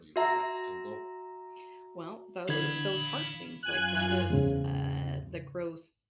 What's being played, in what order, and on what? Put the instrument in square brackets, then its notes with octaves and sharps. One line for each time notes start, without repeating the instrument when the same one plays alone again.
[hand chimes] F#4 E5 A#5
[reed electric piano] D3 G#6 [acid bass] E3 [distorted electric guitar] F5 B5
[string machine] F#2 F4 [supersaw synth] G#5 F#6
[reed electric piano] E2 G#2 C#3